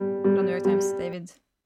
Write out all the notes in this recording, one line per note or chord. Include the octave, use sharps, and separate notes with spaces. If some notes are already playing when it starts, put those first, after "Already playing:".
Already playing: G3
G3
G3